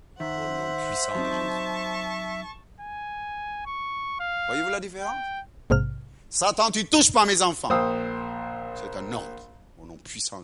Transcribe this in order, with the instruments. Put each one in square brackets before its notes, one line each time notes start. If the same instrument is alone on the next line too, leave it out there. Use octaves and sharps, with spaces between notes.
[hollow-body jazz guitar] D#3 [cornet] C5 [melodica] E5 [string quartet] F#5
[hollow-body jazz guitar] F#3 C4 D#4 [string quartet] A5 C#6
[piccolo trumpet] G#5
C#6
F5
G5
[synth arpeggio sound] A#1 G#2 C3 F6
[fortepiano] A#1 C5 F5 G5 D#6 E6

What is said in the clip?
Au nom puissant de Jésus. Voyez-vous la différence? Satan, tu touches pas mes enfants. C'est un ordre au nom puissant